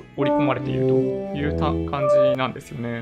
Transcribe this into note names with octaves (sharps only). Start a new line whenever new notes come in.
D4
C3
G3
E2
D5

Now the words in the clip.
織り込まれているという感じなんですよね。